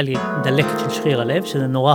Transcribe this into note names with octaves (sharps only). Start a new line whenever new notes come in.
F#3 G#3 A3 B3 B4 C#5
D#3 G#3 A3 C4 F4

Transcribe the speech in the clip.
לי דלקת של שריר הלב, שזה נורא